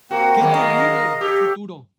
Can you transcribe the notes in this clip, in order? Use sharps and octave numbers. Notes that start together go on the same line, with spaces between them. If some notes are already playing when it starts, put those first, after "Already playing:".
A#3 C4 F#4
D#3 F#3 G#3
A#4 D#5 F5
G4 A4 C#5